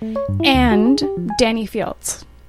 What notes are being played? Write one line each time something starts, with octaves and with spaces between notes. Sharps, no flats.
A3
C#5
G2
E4
D2
F#4
G#4
G4
F3
G#5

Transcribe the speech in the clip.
and Danny Fields.